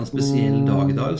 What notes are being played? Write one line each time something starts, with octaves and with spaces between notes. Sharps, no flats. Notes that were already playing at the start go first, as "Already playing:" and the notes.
C#3